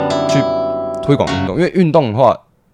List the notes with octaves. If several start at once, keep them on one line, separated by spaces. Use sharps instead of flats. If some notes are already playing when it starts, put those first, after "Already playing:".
Already playing: F#2 D3 G3 B3 D4
E4
E4
C#3 F#3 F#4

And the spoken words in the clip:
去推广运动，因为运动的话，